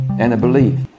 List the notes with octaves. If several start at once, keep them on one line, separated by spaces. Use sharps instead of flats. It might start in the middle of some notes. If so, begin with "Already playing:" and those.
Already playing: C3
G3
B3
E3
C3